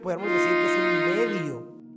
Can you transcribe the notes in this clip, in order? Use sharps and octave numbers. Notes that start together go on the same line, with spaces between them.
D#4 F4